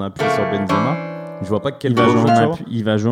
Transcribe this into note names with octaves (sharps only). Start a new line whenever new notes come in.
C#3 F3 A3 A#3
E3 C#4 D4 C5
F#3 D4 F#4
G#3 F5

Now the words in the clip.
appui sur Benzema. Je vois pas quel Il va, beau jouer jeu en tu appui, il va jouer